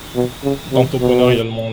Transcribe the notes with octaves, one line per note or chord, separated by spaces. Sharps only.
B2
C#3
C3
B2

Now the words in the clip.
d'entrepreneurs réellement.